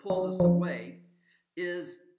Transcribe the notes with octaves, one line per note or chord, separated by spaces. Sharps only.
F#3
F3